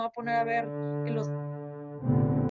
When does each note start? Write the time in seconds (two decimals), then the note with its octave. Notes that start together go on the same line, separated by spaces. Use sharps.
0.20 D3
2.03 F1 A#1 D3 B3 C4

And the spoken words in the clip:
voy a poner a ver los...